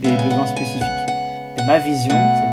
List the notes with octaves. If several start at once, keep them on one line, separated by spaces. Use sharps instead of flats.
C#3 G#3 B3 E5
G#5
F#5
G#5
F#5
F#5
F#5
B2 A3 F#5